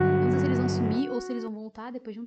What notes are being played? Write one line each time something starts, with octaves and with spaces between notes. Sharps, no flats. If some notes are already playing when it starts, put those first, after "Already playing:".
Already playing: G2 D3 F#3 F#4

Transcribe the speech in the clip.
Eu não sei se eles vão sumir ou se eles vão voltar depois de um